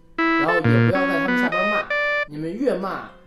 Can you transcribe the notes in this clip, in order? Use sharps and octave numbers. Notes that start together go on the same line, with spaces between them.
E4
A4
A#2
C#4
B3
D#5
D5